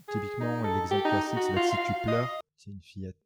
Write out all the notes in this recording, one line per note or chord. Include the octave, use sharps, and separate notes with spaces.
G#4
D#4
A4
G4
D#4
F#4
F4
F5
D#5